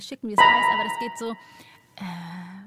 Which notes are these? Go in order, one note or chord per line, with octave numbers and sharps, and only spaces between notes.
A#5 B5